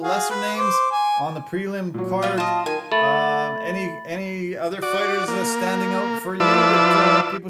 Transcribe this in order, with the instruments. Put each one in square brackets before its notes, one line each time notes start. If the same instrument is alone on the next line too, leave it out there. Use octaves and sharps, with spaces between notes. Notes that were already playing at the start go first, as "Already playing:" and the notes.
[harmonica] F#4 G#4 F5
B4
C5 D6
G#5
[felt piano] A#2 F#3
[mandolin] B3 F4
[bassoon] F4 [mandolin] D#5 A5
[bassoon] D#3 [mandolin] G#5
[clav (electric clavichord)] A3 [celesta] B5 A6 F#7
[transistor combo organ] F#4 D5
A#3
F3 E4 B4 D5 A5 E6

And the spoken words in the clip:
lesser names on the prelim card. Um, any any other fighters uh, standing out for you that uh, people